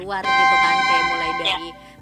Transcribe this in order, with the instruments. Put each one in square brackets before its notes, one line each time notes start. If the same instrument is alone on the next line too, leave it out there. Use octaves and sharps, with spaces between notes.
[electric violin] G5 C6